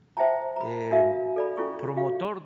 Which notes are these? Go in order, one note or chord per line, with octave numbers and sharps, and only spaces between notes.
C5 E5 G5 A5 A#5
A#5 B5
D4 F#4 A#4 E5 F5
A4 D5 B5
C#4 E4 F4 A4 C#6
F#4 G4 F5